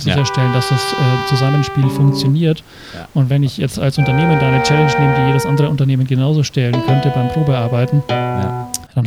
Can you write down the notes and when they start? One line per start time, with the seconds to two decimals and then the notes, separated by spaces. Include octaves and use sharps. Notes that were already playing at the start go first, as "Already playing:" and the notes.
0.18 G4 B4
1.83 C#3 G3
3.98 D#2 A#4 G5
6.73 E4
6.88 B3
8.09 B2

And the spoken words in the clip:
sicherstellen, ja. dass das äh, Zusammenspiel funktioniert. Ja. Und wenn ich jetzt als Unternehmen da eine Challenge nehme, die jedes andere Unternehmen genauso stellen könnte beim Probearbeiten, ja. Dann